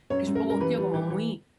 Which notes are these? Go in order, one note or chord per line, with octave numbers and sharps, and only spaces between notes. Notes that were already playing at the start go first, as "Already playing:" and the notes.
F#2 C#5
F#2
A#4
G3
A#4
E3 B4
G3 B4
E3 G4
E3